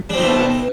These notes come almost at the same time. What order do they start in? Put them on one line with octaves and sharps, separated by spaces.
D4 C4 D#4 A3 B2